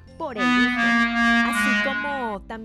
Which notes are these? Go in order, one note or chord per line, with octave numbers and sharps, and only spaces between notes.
B3
A#3
A#3
G#3